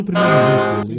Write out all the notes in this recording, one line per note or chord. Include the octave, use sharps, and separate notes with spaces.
A2 C3 F3 G#3